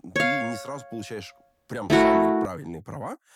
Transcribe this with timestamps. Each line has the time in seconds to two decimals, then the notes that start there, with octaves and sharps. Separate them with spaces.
0.16 C#5 F5
1.90 A3 E4 F#4 A#4